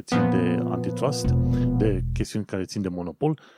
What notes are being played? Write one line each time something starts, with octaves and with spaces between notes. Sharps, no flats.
A#2 F3 B3
E1